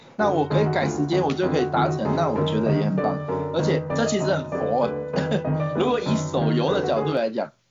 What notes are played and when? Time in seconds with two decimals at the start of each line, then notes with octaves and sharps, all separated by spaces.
0.19 F#2 D3 F#4
0.50 F#2 D#3 G#4
0.66 F#4
0.81 D2 D3 F4
0.97 F#4
1.12 F2 D#3 F#4
1.43 F2 D3 F4
1.59 F#4
1.74 F2 D#3 F4
1.89 F#4
2.05 F#2 D#3 G#4
2.36 F#2 D#3 A#4
2.66 D#2 D#3 D#5
2.97 F2 D3 D5
3.28 F#2 D3 A#4
3.59 F2 D#3 B4
3.90 F2 D#3 D5
4.06 D#5
4.20 F#2 D#3 D#5
4.52 F2 D3 D5
4.82 D2 D3 B4
5.13 F2 D#3 B4
5.45 F2 D#3 D#5
5.60 D5
5.75 D2 D3 B4
6.06 F#2 D#3
6.37 D#2 D#3
6.68 F2 D3 B4
6.83 F#4
6.97 D3 G#4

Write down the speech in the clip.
那我可以改时间，我就可以达成，那我觉得也很棒。而且这其实很佛啊，如果以手游的角度来讲。